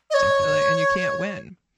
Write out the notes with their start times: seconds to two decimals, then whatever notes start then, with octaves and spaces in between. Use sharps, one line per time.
0.10 D#5
0.14 C#5